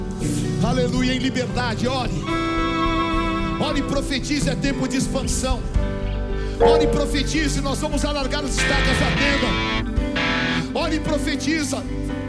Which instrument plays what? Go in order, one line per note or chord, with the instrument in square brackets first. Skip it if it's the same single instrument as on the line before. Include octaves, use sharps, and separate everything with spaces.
[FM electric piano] A#2 D3 D#3 F3 A#3
[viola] E4 C#6
[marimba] A#4 C#5 F5 G#5 A5
[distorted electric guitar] E2 C4
A2
B2 E3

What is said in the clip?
Aleluia, em liberdade, ore. Ore e profetize, é tempo de expansão. Ore e profetize, nós vamos alargar as estacas da tenda. Ore e profetiza.